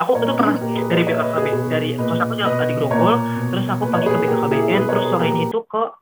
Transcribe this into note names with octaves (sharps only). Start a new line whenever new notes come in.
A#2 A#4 C#5
B4 D#5
A#2 G4 A#4
G#4 B4
B4 D#5
A#2 C#5 E5
B4 D#5
G#4 B4
B2 G#4 B4
A#2 B4 D#5
B2 B4 D#5
A#2 A#4 C#5
B2
A#2 B4
C#5
G#4 B4
A#2 G4 A#4
E4 G#4
B2 G#4 B4
A#4 C#5
G#4 B4
A#2 G4 A#4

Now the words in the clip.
Aku waktu itu pernah hmm. dari BKKB dari kos aku di Grogol, terus aku pagi ke BKKBN, terus sore ini itu ke